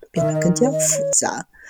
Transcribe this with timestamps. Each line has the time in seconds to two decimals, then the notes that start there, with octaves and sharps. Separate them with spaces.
0.17 D#3 E5
0.35 D#5
0.64 C#5
0.72 D#5
0.91 D#5
0.95 C#5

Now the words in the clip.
变得更加复杂，